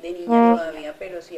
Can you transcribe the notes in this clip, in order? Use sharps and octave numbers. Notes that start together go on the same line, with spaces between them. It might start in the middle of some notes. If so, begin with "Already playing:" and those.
A#3